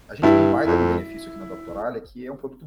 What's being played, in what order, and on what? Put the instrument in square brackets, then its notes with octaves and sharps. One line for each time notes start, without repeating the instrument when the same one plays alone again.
[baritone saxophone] G2 [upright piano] E4
[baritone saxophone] F2